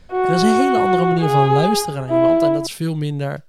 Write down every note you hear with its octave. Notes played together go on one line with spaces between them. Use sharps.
F#4
G#4
E4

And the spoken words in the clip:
En dat is een hele andere manier van luisteren naar iemand. En dat is veel minder.